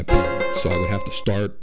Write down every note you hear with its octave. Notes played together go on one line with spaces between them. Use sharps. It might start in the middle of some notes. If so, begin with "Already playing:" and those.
C#4 F4 G#4 C5
C5
C5
C#5
C5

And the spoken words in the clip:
opinion. So I would have to start